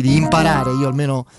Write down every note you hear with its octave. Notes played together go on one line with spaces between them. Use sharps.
A#1 G2 F#3 A3 D#4
C3 A#3 D#4 D#5 F5
A#1 G3
F#4 F5 B5 C6 D#6 E6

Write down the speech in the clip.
di imparare io almeno